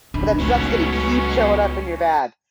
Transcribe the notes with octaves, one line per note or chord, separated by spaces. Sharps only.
C#2 D4 D#4 B5
F#3 A3 B3 C#4 D#4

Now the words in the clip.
But that stuff's going to keep showing up in your bag